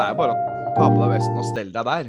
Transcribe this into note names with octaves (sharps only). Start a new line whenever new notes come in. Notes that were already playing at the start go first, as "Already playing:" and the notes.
Already playing: G3 D#5
F5
F5
F5
A#2 G3 A#3 D4 G5
A5